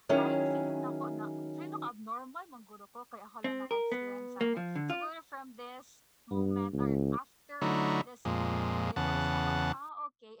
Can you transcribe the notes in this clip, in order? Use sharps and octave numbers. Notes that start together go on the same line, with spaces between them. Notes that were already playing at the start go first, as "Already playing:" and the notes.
D#3 F#3 C#4 E4 G#4
C4
A#4
B3
A#3
F3
D3
F4
G2
C#2
D3 F#3 A3 D#4 E4
F2 A#2 G#3
E2 C#3 F#5 A5